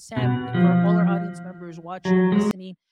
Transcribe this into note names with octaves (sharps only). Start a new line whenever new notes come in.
B2
F3
F#3
G#3